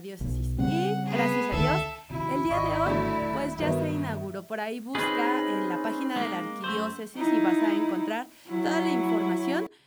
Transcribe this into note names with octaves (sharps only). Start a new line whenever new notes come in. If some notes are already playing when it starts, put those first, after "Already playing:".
B1
C#3 G3 C4 F#5
B3 G#4
C#2 D3 D#3 A4 E5
A#1 D#2 C3 E4 F#4
G#1 D5 D#5 C#6
D3 F#3 A3
D#1
G2 D#3 F#3 B3 E5
C4 C#4 D#4 F4 G#4 B4
G#3 A#3
F#2 A3 C5
D#4 E4
F#3 E4